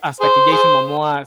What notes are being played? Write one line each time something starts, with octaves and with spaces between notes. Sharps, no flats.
G#4 C5
G#4 C5